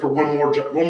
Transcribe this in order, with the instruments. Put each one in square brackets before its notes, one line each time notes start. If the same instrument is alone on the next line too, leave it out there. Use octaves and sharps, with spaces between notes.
[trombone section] G#2 F#3 A4